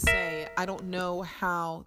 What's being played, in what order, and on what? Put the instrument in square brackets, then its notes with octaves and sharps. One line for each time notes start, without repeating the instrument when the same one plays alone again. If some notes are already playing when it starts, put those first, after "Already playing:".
[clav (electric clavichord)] A#4 E5